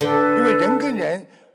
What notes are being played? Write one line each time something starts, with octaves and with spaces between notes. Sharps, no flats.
D3 A4 B4 G5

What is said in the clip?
因为人跟人